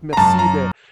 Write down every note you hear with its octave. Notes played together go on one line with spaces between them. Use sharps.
A#5
F#2 A5
A#5